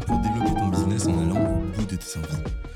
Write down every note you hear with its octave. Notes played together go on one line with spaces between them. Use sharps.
A#2 G#5
G#5
G#2 E3 G5
G5
G2 E3
G2 E3
G2 E3 E5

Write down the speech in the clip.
pour développer ton business en allant au bout de tes envies.